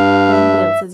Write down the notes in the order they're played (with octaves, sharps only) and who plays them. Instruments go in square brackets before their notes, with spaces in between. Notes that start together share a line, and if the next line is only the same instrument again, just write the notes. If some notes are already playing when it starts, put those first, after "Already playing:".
Already playing: [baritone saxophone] G2 [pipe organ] F5
[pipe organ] E5